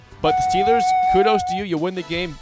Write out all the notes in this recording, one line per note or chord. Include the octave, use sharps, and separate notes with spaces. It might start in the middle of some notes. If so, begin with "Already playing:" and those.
F#5